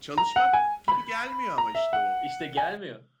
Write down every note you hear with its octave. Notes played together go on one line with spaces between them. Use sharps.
A#5
F#5
G#5
B5
A#5
E5
F#5
G#5